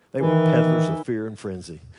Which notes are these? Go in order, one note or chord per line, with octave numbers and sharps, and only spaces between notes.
D#3 E3